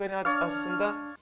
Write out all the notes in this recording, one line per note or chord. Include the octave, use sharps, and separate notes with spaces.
D4 C#5 D5 F5 F6